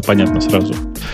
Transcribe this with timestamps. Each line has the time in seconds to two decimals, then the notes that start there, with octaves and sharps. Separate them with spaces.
0.13 D#4
0.16 F4
0.19 A#3
0.22 B3